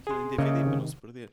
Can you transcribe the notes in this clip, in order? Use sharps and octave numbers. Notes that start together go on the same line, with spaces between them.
G#4 C6
C#3 A#3 D#5 E5
C3 D#3